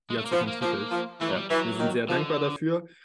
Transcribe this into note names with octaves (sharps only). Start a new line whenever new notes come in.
G#3
A3
A#3
F3 B3
A#3
F3 A#3
F3
E3 A3
F#3
G3
E3 F#3
D#3
D3 F3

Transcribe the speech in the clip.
Sie hat sich entwickelt. Ja. Wir sind sehr dankbar dafür.